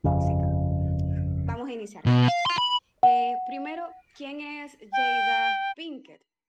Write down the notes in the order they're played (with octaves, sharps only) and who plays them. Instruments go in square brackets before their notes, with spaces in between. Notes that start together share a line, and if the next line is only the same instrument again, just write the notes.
[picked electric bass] G1 F2 C#3
[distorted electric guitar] B2
F5
F5 C6
B5
[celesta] F#5
[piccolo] G5